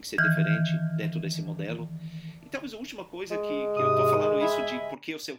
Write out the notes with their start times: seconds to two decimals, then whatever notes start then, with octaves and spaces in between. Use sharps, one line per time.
0.18 D#3 E3 F6
3.31 G#3
3.77 G#2 C3 D#6
4.41 E5 G#5 B5